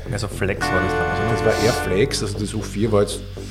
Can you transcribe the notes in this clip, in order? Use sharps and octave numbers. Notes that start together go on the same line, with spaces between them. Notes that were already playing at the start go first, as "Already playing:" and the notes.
D3 D4 F4 F#4 F#5